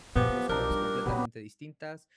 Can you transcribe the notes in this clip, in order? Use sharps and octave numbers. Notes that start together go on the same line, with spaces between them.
G2 A#2 F3 B3 G4
F#3
B1 D4 D#4 A#4
G3
A#2 F#3 G3 B3 C4